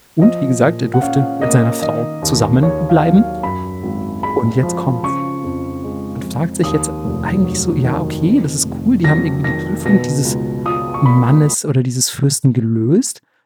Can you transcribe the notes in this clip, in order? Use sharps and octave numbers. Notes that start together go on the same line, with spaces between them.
F3 D#5
A#2
F#5
C#4 F5
A#3 D#5
D#3 D#5
D#2
D#2 C#5
F5
F#3
F5
F#2 B5
G#1
G#3 B5
F3
C#3 C#6
F2
G#3
F3
D#2 D#6
F1
F#3
D#3
F2
F1
F#3 A#6
D#3 A#6
B2 A#6
C#2
F4 D#6
C#6
A#3 B5